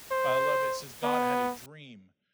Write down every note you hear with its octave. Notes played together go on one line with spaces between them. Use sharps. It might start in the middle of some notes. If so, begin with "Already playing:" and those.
C5
B3